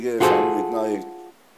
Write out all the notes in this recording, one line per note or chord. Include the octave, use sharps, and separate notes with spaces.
F4 F#4 G#4 A4 C5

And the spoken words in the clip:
के सामने इतना एक